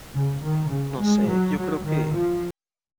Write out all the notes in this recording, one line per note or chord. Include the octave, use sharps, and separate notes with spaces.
C#3
D#3
C#3
G#3
F#3
F#3
D#3
F3